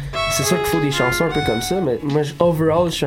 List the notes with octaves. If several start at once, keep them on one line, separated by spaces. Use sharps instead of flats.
E5 C#6
G#4
F4
F#5